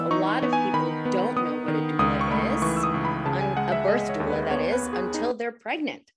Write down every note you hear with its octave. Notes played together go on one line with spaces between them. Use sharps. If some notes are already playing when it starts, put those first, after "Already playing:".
Already playing: E3 B3 E6
D#4 C#6
B3
G#5
D#3 B5
B3
B3 D#6
D#3
C#2 D#6
C#6
A3 B5
E3 C#6
E6
D#6
C#2
B5
C#3 A5
G#5
G#3 F#5
E5
G#3 D#5
C#5
D#2
B4
B3 C#5
B4
B3
G#4
D#4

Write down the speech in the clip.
A lot of people don't know what a doula is, a birth doula, that is, until they're pregnant.